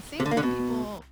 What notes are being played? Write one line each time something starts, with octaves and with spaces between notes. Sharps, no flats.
C3
D3
A#3
D3
B2